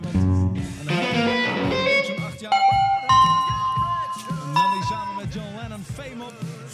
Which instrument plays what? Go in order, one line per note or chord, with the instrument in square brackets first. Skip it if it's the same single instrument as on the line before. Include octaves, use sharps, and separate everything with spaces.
[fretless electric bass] F#2
[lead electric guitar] F3
B3
A#3
B4
B1
F#2
C5
C#5
[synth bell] G5
C6
B5